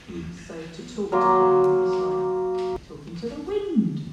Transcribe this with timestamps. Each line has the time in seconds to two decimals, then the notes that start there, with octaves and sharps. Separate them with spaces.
1.12 F#3 A#3 C6 D6